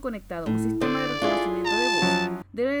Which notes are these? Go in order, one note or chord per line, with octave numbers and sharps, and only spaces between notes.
A2
D3 C5 D5
D4 E4 F4 G#4
A5
F#2 F3 F#3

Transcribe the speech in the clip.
conectado a un sistema de reconocimiento de voz debe